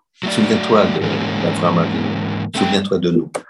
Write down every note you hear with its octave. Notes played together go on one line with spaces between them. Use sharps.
F#3 A3 D5
G#2 E3 F#3 G#3 A#3 C#4
A3 C4 G5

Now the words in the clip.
souviens-toi d'Avraham Avinu, souviens-toi de nous